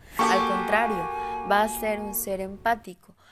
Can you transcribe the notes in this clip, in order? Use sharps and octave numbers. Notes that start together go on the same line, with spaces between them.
A#3 F#4 G4 A4 G#5 C#6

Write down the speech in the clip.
Al contrario, va a ser un ser empático,